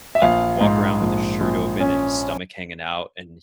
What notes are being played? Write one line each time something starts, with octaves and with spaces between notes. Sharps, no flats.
E5
A#1 F5
G#2
A#1
A#1
C#4